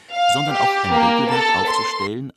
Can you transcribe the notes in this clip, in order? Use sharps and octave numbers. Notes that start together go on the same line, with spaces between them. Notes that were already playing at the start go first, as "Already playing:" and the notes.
F5
G4
A#3
A4
C6